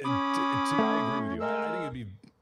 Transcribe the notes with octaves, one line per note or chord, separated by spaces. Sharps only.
C#4 B5 D6 D#6
A3
G#3 A#4 E6